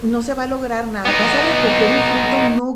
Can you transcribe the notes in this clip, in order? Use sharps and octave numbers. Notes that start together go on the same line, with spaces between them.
B3 D#4